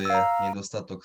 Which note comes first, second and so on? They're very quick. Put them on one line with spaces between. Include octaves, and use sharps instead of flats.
E6 F5 A#5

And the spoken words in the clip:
je nedostatok